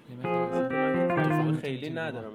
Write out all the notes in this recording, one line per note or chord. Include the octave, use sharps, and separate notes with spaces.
F3 G#4
C4
C4 G4
F3
F4
D#3 G4
F4